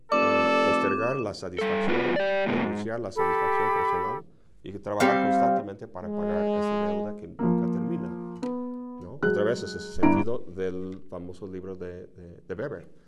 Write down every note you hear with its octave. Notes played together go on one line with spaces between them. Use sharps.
F1 A4 D5 D6
G3 A4
B3 F4 F#4 B4
G4 D5
A2 C3 G#3 A#3 B3
G#2
G4 A4 B5
G3 C4 F5
G#3
F3 A#3
B3
F#3 G#3 F#6
G1 D4 E4 A#5 D7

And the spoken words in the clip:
ah, postergar la satisfacción, renunciar a la satisfacción personal y trabajar constantemente para pagar esa deuda que nunca termina. ¿no? Otra vez es ese sentido del famoso libro de, de- Weber,